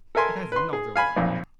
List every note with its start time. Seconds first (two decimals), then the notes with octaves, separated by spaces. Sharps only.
0.15 A4 A#4 E5 G#5 C6
0.52 B4 C6
0.73 G#4
0.96 F5 G#5 B5
1.16 B1 F2 A#2